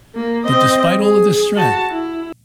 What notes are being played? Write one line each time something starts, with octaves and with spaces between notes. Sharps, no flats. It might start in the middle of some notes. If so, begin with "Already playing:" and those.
A#3
C4 D#5
G#4
F#4 A5
E4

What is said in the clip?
But despite all of this strength,